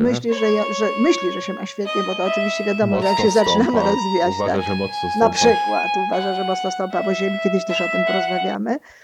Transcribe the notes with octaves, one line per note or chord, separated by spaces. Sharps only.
C#5
D#5
E5
A#5
B5
A#5
G#5
G#5
F#5
E5
E5
F#5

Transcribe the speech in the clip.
myśli, że, że, myśli, że się ma świetnie, bo to oczywiście wiadomo, że jak Mocno się zaczynamy stąpa. rozwijać, Uważa, tak, że mocno stąpa. na przykład uważa, że mocno stąpa po ziemi, kiedyś też o tym porozmawiamy.